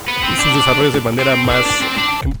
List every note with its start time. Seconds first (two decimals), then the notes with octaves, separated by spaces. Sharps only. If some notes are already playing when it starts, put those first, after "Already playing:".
0.08 B3
0.23 C4
0.39 D4
0.55 D4
1.19 C4
1.51 D4
1.66 D4
1.82 C4
1.98 D4